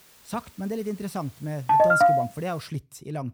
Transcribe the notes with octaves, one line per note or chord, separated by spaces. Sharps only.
A5
D#5
F6
F5